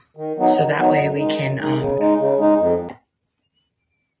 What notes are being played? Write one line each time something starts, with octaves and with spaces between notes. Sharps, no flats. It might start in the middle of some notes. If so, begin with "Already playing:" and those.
D#3
F#3 B3 D#4
D#3
F#3 B3 D#4
F#2
D#3 G#3 D#4
F#2
D#3 G#3 D#4
C#3
G#3 D#4
C#3
G#3 D#4
F2